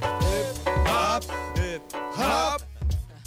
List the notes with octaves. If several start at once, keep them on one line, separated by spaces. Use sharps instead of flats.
D3 F#3 D4 B4
D3 F#3 D4 B4
D3 F#3 D4 B4
D3 F#3 D4 B4